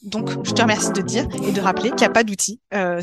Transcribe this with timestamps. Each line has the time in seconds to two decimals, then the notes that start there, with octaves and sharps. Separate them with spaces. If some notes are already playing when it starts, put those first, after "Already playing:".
0.18 C#3 F#3 A#3
0.47 A2 E3 G#3 C4
0.76 F3 A3 C#4 E4 G4
1.03 B2 F#3 A3
1.33 C3 D#3 G3 C4
1.61 F#3 A3 D4 F#4
1.89 G3 B3 E4 G4